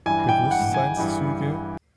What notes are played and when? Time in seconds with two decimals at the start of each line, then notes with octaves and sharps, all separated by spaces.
0.06 G2 E3 G3 G#5
0.29 G5
0.51 F#5
0.74 G#5
0.97 G2 E3 G3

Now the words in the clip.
Bewusstseinszüge